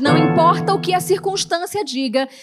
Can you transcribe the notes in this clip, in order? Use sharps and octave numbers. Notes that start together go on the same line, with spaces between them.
D3 E3 B3 F4 A4 C#5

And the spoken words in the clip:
Não importa o que a circunstância diga,